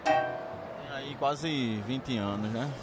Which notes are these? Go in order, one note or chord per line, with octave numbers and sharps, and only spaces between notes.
E3 D#4 F#4 G5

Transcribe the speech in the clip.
E aí quase 20 anos, né?